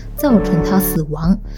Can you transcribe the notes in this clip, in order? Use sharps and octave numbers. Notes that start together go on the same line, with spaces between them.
D5
D3 F#3 A4 C#5